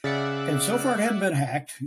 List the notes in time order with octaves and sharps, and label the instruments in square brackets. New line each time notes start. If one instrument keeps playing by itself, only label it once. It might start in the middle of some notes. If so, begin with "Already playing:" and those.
[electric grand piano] C#3 [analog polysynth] D5 E5 F#5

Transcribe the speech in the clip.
And so far, it hadn't been hacked.